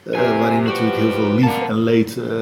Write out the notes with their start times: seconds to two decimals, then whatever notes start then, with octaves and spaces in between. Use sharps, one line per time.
0.15 C3 G#5
0.68 F3 G3 F#4 G4 B4
1.43 A#3 F#5 A5